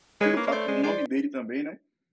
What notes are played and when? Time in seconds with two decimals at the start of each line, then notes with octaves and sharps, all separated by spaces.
0.20 G#3 B4 C#5
0.37 A#3
0.47 A#3
0.52 A3 C5 D5
0.68 G#3
0.83 G#3 C5 D5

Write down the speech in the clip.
pelo fato do nome dele também, né?